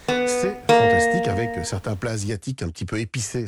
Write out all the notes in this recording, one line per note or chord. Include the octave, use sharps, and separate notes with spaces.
B3
A#3